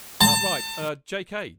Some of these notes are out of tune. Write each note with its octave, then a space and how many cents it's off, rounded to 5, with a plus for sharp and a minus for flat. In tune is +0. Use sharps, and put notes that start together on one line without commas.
A5 +30